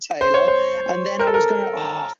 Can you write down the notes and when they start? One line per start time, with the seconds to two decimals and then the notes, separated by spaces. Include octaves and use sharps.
0.21 C5
0.34 C#5
0.48 C5
1.19 A#4
1.27 A4
1.34 A#4